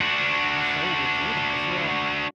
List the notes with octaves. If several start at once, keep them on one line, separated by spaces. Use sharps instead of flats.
D4 F#4